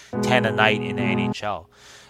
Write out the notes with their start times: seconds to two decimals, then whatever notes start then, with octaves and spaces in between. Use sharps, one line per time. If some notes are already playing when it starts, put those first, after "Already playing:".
0.13 B2 G#3 B3
0.99 B2 G#3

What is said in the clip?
10 a night in the NHL.